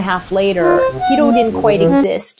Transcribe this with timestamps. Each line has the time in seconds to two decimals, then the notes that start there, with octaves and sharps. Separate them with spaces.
0.61 F4
0.77 C5
0.89 C3
1.01 F#5
1.18 A#3
1.31 F5
1.43 F#2
1.60 D3
1.72 E3
1.87 C#4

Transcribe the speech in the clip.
a half later, keto didn't quite exist.